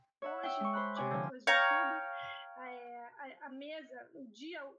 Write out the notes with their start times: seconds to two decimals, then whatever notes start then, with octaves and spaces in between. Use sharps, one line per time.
0.22 C#5 E5 F#5
0.43 G5 E6
0.60 G#3 C#6
0.73 C5 B5 F#6
0.96 C3 C#5 G#5 D6
1.11 D3 F3
1.47 C#5 F5 G5 A#5